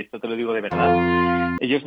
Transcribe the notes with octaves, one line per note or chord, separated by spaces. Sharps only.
F2 F4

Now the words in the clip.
esto te lo digo de verdad. Ellos